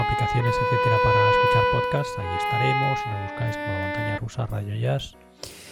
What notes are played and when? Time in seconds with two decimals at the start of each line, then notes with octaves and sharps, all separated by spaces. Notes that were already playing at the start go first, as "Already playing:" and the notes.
Already playing: G#4
0.42 B4
2.23 G#4
3.12 D4